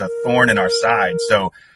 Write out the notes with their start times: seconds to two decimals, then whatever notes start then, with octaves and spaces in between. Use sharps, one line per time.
0.05 A#4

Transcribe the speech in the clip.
a thorn in our side. So,